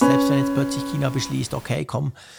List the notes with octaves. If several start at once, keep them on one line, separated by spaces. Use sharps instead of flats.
C#4 B4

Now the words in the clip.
Selbst wenn jetzt plötzlich China beschließt, okay, komm,